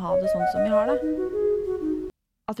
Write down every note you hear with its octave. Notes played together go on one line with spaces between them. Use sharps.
C#5
D#5
F#5
D#5
D#5
B4
D#4
F#4
G#4
F#4
D#4